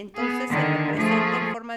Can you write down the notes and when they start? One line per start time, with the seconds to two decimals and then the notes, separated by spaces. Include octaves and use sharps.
0.15 B3 G#4
0.48 D3 D#3
0.96 F3 A3 G#4